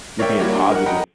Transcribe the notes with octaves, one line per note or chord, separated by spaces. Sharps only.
A#4 C#5 D5 E5 G5
G3 A#3 E4 F#4 G4 C#5
D4
A#4 F#5
D#5 F#5 G5 A#5 B5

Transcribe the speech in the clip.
You're being positive.